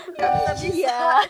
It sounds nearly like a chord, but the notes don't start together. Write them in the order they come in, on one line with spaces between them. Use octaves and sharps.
D5 F#5 G5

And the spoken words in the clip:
Nggak bisa bisa Iya.